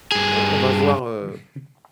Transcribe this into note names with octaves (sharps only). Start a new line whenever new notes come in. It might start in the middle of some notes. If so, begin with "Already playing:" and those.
G2 G#4